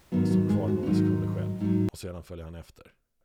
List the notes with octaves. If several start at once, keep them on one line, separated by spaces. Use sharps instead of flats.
G#2 D#3 F#3 B3
F#3
G#3
F#4
C#4
G#2 D#3 F#3 D#4
G#2 F#3 D#4